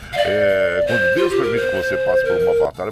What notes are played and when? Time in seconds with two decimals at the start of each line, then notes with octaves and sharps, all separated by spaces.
0.13 F5
0.17 D5
0.87 C5
1.17 F4
1.30 G4
1.43 A#4
1.56 C5
2.25 A#4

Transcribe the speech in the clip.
É, quando Deus permite que você passe por uma batalha,